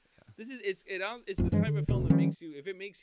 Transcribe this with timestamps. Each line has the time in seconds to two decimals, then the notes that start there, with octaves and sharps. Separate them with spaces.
1.38 G#1 F2
1.52 G2 E3 F3 G#3
1.67 D3
1.88 D#1 D2 B2
2.10 D#3 F3 G3 C#4